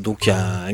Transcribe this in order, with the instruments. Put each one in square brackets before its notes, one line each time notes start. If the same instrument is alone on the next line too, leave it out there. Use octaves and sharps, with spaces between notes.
[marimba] G#2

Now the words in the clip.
donc il y a un